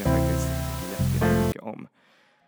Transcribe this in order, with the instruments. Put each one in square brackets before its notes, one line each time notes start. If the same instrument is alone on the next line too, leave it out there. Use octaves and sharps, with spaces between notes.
[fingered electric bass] D2 C3 E3 [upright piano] C4 E4
[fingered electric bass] F1 F2 C3 G3
[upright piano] F3 A3